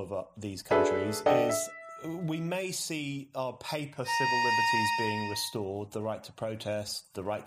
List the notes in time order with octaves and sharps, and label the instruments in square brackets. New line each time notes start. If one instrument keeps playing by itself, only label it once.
[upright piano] D4 F#4 G#4 A4 B4 E5
D4 A4 D5 D#5 F#5 G5
E5
[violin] A#5 D#7